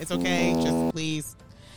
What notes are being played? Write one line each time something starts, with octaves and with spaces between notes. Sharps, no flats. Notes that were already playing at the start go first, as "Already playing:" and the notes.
F2
E2